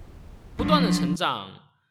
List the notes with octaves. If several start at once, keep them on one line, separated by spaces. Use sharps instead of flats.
F3 F#3 D4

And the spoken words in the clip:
不断的成长，